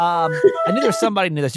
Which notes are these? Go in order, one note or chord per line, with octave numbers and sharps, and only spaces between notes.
B4
E5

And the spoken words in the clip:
Um, I knew there was somebody knew this.